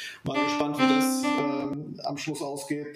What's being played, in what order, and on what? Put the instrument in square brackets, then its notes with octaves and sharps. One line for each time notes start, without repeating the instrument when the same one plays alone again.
[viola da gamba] D4
C4
D4